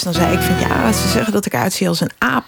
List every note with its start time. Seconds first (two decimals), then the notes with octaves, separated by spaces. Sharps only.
0.15 E2 B2 F#3 E4
0.37 F#4
0.58 A4
0.79 C#5
0.96 D5
1.11 E5